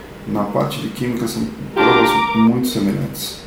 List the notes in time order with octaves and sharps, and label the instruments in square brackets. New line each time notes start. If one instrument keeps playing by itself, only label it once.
[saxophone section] D4 F4 G4 [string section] A#4 A#5 D6